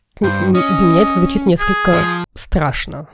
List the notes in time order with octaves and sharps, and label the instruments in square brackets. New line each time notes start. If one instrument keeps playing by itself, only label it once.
[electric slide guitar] G2 [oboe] C5
[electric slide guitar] C#4 [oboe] D#5
[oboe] G#4
[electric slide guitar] F3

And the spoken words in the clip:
для меня это звучит несколько страшно.